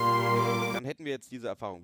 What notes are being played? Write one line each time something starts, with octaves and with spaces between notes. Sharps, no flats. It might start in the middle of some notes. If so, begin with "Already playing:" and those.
Already playing: A#2 G3 A#3 C6
D6